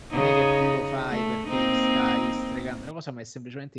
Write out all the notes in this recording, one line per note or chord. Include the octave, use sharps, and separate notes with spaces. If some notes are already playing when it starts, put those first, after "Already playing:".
C#3 D#4
A3
A#3 C4 D#4